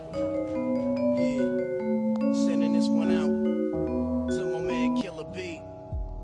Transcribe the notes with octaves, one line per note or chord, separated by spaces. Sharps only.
D#4 C#5
C5
B3 C5
C#5
B3 D5
C5
F#4 C#5
C5
A3 C5
C#4 C#5
A3
F#4
D#4 C5
B3
F#4
B3